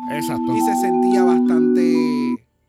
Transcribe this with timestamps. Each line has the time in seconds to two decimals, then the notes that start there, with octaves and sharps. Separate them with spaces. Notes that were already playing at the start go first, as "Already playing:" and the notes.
Already playing: B3 A5
0.10 E4
0.28 B3
0.44 E4
0.50 A5
0.60 B3 G5
0.77 F#4
0.94 B3
1.12 F#4
1.28 B3
1.46 D4 F#4
1.62 B3
1.78 D4 F#4
1.95 B3 B5
2.13 E4